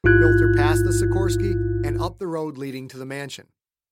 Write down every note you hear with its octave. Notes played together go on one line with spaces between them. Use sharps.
A1 G#2 E4 F4 F#6 G#6